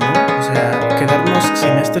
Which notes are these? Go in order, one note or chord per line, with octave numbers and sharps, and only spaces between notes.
G#3 B3
C#4
G#3 B3
A#2 A#3
B3
A#2
C#4
G#3 B3
D#4
G#3
D#4
A#2 D#4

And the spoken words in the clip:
¿no? O sea, quedarnos sin esta